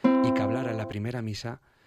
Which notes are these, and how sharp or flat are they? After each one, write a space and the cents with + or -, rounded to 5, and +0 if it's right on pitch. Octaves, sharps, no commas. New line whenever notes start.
C4 +0 E4 +35